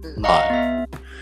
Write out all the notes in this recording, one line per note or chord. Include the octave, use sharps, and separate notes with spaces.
D#5 F5 F#5 A#5 C#6
B3 E5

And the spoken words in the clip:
うん。はい。